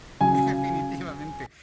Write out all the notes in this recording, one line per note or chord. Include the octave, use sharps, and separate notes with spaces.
C#3 F#3 G#5